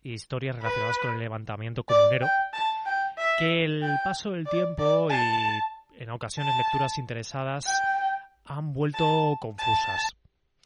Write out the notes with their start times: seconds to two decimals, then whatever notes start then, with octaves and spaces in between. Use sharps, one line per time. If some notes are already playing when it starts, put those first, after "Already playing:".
0.62 B4
1.89 D5
2.22 G5
2.54 A5
2.86 G5
3.18 E5
3.82 G5
4.46 D5
4.79 D5
5.10 A5
6.38 A5
7.66 G5
8.95 A5
9.59 A5